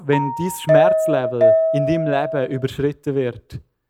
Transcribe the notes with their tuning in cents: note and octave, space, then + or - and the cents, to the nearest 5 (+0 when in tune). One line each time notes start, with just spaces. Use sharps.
A#5 -5
D#5 +35
E5 -35